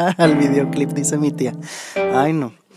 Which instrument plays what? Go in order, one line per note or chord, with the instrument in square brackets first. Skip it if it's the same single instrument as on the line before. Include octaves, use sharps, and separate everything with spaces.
[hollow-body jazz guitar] D3 E3 A3 C4 D4 D#4
F#2 G4 D5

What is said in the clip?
al videoclip, dice mi tía. Ay no,